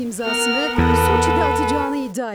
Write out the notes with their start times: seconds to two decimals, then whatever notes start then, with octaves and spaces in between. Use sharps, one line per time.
0.24 B3 A#4 F#5 F6
0.78 E2 A4 B4